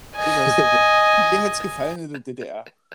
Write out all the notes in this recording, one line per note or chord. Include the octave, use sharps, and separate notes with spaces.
D#5 G#5